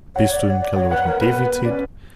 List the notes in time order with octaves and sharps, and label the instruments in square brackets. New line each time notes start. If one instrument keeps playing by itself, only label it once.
[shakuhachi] C#5 [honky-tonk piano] F#5
[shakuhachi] D5
D5
[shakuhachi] C#5 [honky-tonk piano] F#5
[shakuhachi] B4 [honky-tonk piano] F#5
[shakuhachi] A#4 [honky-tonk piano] F#5
[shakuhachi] B3 [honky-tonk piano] B4
[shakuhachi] B3
[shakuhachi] C#4 [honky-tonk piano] D5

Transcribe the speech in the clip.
Bist du im Kaloriendefizit?